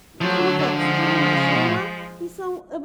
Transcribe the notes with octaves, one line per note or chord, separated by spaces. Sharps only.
F3 F#3 A3
D3
D3
F3 G#3
C#3
B2
A2